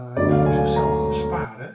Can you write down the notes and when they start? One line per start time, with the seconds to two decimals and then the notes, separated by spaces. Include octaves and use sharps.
0.17 D2 D3 F#3 D5
0.32 F5
0.46 G#5
0.76 A#5